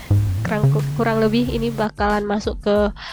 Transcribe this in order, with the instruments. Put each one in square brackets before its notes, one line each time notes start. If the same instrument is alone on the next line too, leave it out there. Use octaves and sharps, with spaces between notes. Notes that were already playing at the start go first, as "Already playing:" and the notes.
[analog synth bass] G#2
F#2
A2
F3
D3
C#3
D3
C#3
D3
C#3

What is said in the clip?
kurang kurang lebih ini bakalan masuk ke